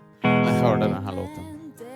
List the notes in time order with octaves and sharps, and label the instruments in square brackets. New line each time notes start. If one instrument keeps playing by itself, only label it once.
[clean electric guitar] E2 B2 G#3 B3 F#4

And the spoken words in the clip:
när jag hörde den här låten,